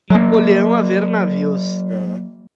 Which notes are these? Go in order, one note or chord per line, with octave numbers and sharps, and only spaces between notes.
F#3 A#3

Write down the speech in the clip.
Napoleão a ver navios. É.